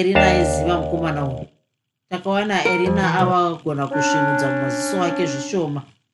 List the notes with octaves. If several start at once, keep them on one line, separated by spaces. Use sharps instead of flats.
D#2 D4 F5 A5 A#5
A#4
F2
E3
C2
C#4 D4